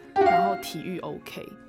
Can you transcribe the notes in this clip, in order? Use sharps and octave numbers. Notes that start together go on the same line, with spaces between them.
G4
F#4
F5